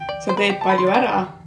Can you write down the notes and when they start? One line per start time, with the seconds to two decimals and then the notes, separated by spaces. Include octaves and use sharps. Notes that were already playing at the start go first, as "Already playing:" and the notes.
Already playing: G5
0.09 D5
0.29 C5
0.37 B4
0.50 G4
0.61 A5
0.69 B5
0.78 C6
0.86 D5
0.94 G4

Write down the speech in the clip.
sa teed palju ära,